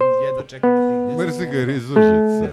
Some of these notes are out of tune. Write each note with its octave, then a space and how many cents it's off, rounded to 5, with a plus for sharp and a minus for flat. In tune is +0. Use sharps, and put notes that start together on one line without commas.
C5 +0
B3 -10
A3 -35